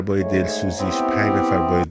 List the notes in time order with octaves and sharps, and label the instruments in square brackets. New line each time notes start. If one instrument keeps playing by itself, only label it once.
[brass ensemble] G#2 A3 C#5
[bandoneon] B3 C4 [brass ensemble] E4 G4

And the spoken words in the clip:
باید دلسوزیش پنج نفر باید